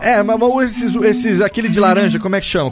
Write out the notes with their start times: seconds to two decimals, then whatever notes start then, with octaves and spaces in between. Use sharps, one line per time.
0.14 B3
0.75 B3
1.65 A3
1.76 G#3
1.85 A3
1.95 A3